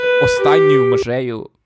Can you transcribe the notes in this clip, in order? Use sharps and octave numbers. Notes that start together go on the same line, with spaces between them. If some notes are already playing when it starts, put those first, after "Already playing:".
Already playing: B4
G4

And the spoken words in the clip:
останньою межею,